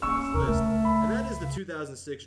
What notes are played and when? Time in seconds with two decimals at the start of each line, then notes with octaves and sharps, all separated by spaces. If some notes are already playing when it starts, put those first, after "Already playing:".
0.02 D#2 A#3 C#4 C#6 E6
0.34 D#2 C3 A#4
0.47 C#2 A3
0.85 B5
1.42 C#3